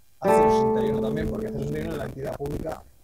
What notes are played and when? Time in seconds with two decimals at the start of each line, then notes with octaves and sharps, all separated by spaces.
0.25 G3 A3